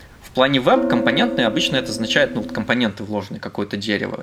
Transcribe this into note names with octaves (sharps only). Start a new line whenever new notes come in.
B3 C4 E4 C5 C#5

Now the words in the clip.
в плане веб компонентный обычно это означает, ну, вот компоненты вложены, какое-то дерево.